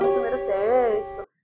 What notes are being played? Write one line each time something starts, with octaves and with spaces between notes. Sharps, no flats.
G4 C#5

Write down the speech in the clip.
no primeiro texto.